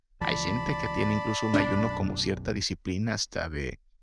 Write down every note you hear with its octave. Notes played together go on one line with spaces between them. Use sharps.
C#2 E3 F3 D5 A5 B5
B1 F#2 B2 D4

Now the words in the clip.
Hay gente que tiene incluso un ayuno como cierta disciplina hasta de,